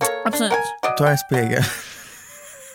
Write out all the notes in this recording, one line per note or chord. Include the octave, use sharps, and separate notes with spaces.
A#3 A4 C#5
D4
A#4 F#5 G#5
F#3 D5 D#5
G5
F#3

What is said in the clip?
Absolut. Du tar en spegel